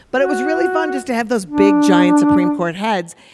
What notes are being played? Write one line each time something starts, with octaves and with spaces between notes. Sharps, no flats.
F#4
D4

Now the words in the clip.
But it was really fun just to have those big, giant Supreme Court heads